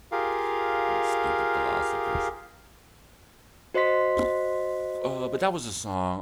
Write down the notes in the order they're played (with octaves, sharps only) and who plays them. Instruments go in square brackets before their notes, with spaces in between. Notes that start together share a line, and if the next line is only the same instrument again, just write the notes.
[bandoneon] F4 G4 G#4 A#4 F5
[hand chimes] F#4 C5 D#5 C6 B6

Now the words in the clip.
Fucking stupid philosophers. Uh, but that was a song.